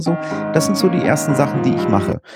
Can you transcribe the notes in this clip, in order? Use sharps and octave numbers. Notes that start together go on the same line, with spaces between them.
D#3
G#2
C#4
A#3
D#3
G#2
F3
G2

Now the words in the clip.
so, das sind so die ersten Sachen, die ich mache.